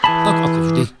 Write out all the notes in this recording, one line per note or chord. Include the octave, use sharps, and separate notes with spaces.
E3 G#4 A5 B5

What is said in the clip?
tak ako vždy,